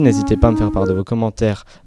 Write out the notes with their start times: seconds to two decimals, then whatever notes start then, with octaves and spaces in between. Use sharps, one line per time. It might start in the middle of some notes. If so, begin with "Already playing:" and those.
0.02 C#4
0.40 D#4
0.77 A#4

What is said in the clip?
N'hésitez pas à me faire part de vos commentaires